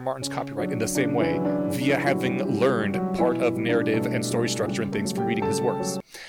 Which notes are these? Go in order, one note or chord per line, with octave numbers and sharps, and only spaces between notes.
C#3 C#4
F#3 D4
C#3 D4
E3 E4
F#3
D4
C#3 C#4
D4
E3 E4
F#3 G3 F#4
G3 G4
C#3 G3 G4
G3 G4
G3
F#3 F#4
B2 E3 E4
G3
D4
B2 A3 A4
G3
C#3 G3 G4
A3 A4
F#3
G4 G5
C#3 A4 A5
F#3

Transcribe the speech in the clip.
Martin's copyright in the same way via having learned part of narrative and story structure and things from reading his works.